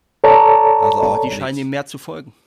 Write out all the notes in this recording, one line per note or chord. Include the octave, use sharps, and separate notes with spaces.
A4 C#5 D5 A5 A#5